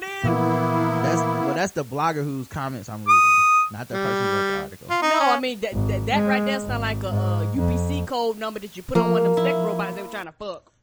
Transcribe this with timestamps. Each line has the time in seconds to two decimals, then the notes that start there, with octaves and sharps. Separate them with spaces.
0.24 A#2 E3 F3 A#3 B3 E4
3.08 D#6
3.92 G3
4.90 F4
5.02 D#4
5.20 C#4
5.73 G#1
6.13 G#3
6.63 G#1
7.10 G#2
7.57 F2
8.95 F3 A#3
9.37 E4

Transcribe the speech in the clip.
Then that's well, that's the blogger whose comments I'm reading, not the person who wrote the article. no, I mean that that, that right there sound like a, uh UPC code number that you put on one of them sex robots they were trying to fuck.